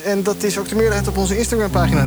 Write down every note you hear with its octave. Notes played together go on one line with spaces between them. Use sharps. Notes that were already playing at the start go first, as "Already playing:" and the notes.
F2
C2
C2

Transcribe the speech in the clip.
En dat is ook de meerderheid op onze Instagram-pagina.